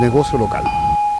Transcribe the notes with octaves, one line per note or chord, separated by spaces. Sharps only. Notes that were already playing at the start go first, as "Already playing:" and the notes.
Already playing: G#5
G#5